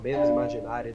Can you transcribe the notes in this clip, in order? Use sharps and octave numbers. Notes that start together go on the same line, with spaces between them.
D4 D5 F5 G5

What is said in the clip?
mesa imaginária e